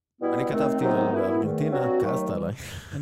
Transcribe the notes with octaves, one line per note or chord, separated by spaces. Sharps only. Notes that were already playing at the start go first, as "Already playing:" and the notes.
B2 G3 B3 E4
D#2 D#3 A3 C4
C3 D#3 F#3 B3 D#4
F#2 E3 B3 E4
E2 D#3 A3
G2 F#3 C4 F#4
D#2 D#3 F#3 A3
E3 G3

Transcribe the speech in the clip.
אני כתבתי על ארגנטינה, כעסת עליי.